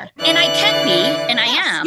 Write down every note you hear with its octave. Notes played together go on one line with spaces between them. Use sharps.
D3 E3 D5 F#6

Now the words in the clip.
And, and, I can be, and I yes, am.